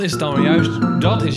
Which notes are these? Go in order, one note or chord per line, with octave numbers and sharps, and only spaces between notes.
A#2 E6
F#3 A#3 C#4 E4 D#6
A2 F6
F3 A#3 E6
A2 E6